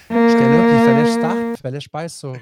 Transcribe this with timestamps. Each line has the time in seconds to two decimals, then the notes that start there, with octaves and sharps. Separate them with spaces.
0.12 A#3